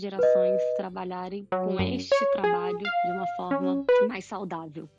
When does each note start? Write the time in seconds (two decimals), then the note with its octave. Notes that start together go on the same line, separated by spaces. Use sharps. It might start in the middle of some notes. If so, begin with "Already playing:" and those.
0.19 B4 D#5
1.52 F#3
1.79 F#2
2.12 C#5
2.44 G#4
2.85 F5
3.51 C#4
3.89 B4